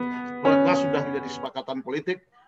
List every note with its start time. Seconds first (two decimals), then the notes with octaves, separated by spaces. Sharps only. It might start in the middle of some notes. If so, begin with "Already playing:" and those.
Already playing: B3
0.45 C#4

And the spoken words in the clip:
prolegnas sudah menjadi sepakatan politik